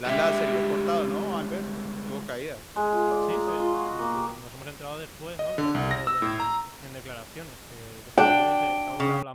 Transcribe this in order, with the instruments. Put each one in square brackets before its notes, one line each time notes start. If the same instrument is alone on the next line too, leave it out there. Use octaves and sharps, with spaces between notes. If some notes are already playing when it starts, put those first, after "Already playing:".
[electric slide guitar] D3 G3 G#3 [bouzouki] E4 G4
[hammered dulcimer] G#3
F4
D5
A#5
D#5
F4
F#4
F#4
A#3
G4
[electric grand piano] D#5
D3
C2
A#6
E6
A2
A#5
[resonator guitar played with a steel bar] D4 [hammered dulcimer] G5
[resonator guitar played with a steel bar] C#3